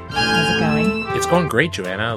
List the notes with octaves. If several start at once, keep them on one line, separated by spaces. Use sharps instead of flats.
A1 D3 G#5 F6 G6
A3 E6
G4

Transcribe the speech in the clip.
how's it going? It's going great, Joanna.